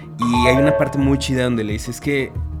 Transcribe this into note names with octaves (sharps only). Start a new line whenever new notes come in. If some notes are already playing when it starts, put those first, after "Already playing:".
C#6
A5
E5
C#5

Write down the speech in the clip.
Y hay una parte muy chida donde le dice, es que